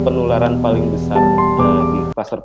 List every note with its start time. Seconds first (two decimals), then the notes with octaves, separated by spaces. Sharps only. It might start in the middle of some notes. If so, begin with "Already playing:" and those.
Already playing: E2 G3
0.29 B2
0.73 E2
1.15 G3 A5
1.38 C6
1.59 E2 D6
1.80 D6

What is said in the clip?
penularan paling besar uh, di klaster